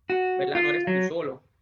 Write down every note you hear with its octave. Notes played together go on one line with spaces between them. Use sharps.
F#4
F4
F#3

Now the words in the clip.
¿verdad? No eres tú solo,